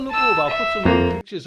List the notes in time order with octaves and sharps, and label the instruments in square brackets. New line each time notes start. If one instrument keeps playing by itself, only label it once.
[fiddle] A5 E6
E5
[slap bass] F2 [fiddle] A#3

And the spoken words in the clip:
look over. I'll put some pictures